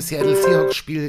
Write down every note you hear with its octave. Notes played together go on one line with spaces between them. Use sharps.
G3
C5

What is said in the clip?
Seattle Seahawks-Spiel